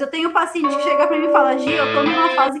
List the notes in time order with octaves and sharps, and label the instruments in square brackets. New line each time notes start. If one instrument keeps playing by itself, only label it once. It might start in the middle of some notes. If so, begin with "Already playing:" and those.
[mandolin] C#4 [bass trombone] D4 [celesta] C#6
[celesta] E4 D5
[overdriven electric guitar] A2
[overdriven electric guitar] C4 [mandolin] E4 F4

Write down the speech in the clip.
eu tenho um paciente que chega para mim e fala: Gi, eu estou numa fase